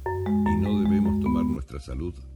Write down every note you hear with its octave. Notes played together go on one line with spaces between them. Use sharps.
F#2
G#3
F#2
G#3
G#3
F#2
B3